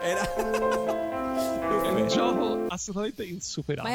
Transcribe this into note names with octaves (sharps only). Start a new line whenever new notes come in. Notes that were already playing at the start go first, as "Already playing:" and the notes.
Already playing: C5 F5 G#5
C5
A3
C5
E4
C4
E4
E3
C5
A3 D5
C5
C4 F4
D4
A3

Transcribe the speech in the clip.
Era... Esatto. È un Perfetto. gioco assolutamente Ma insuperabile.